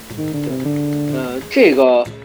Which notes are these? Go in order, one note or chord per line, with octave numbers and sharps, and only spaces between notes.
D#3
D3
C3
D3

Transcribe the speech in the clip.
对。呃，这个